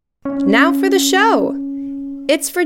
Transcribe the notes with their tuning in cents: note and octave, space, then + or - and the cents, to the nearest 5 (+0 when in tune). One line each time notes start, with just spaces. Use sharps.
C#4 +0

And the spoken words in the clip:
Now for the show. It's for